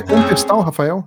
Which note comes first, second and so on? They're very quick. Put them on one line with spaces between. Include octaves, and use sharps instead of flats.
C#4 A3 G#4 C4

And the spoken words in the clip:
Contestar o Rafael?